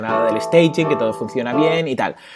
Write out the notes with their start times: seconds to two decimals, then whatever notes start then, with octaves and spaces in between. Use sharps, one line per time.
0.08 E3 A3 E4 G4
0.80 E3 A3 E4 G4
1.52 A3 D4 F4